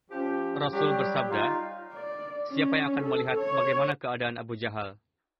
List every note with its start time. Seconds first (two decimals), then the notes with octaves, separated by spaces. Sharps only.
0.10 F3 C#4 G4
0.72 F#3 G3 G4
1.30 D#4 F4
1.93 D5
2.51 C#4
3.02 A4
3.39 C#5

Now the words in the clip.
Rasul bersabda, siapa yang akan melihat bagaimana keadaan Abu Jahal?